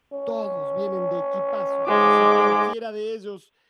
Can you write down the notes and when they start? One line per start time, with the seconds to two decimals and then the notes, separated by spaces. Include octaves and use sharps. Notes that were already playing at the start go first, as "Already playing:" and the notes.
0.12 C#4
1.88 G#2 G#3 D6